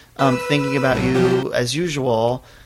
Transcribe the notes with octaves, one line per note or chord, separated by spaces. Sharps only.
B4 E6
A1 A2 F#3
F3 F#3 G4